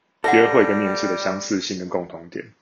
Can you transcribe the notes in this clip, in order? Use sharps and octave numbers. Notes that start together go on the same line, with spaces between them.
G3 A4 E5 F#5 A#6